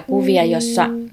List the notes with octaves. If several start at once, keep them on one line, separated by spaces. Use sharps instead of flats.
C4
A#3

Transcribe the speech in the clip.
kuvia, jossa